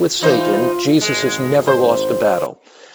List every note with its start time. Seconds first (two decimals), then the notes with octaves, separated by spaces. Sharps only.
0.21 E3 D#4 F4 C5
1.01 G#1 G#3
1.67 C5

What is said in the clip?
with Satan, Jesus has never lost a battle.